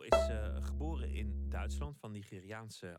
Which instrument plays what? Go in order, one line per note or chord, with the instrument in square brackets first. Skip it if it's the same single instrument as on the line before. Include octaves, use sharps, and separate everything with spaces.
[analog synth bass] C#2 [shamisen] E5